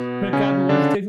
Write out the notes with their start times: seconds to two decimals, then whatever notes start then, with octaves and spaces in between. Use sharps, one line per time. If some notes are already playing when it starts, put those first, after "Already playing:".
Already playing: B2 B3
0.33 C#3 C#4
0.69 D3 D4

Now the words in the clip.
O mercado hoje teve